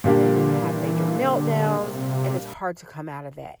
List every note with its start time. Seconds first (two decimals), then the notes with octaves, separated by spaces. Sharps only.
0.04 A#2 D3 G3 A#3 D4 G4
0.64 E3
1.23 D3
1.83 C3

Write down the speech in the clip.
and we have major meltdowns and it's hard to come out of that.